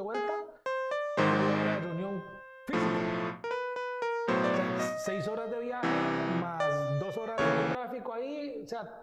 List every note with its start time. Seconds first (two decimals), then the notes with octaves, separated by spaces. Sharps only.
0.14 G#4
0.66 C5
0.91 D5
1.17 G#1 G#2 D#3 G#3 C5
2.73 B1 A2 F3 A3
3.44 A#4
3.51 B4
3.76 B4
4.02 A#4
4.27 B1 A2 F#3 B3 C5
4.44 D5
4.54 C#5
4.80 D#5
5.06 D#5
5.83 C2 C3 E3
6.60 D5
7.38 D#2 C#3 E3 C#5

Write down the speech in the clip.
vuelta, por media hora de reunión física. O sea, seis horas de viaje más dos horas en el tráfico ahí, o sea,